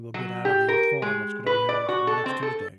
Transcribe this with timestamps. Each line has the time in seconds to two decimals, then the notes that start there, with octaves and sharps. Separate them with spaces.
0.14 F#3
0.45 G4
0.68 A#4
1.02 G#3
1.46 B4
1.69 D5
1.88 F#4
2.07 A4
2.26 C4
2.43 A4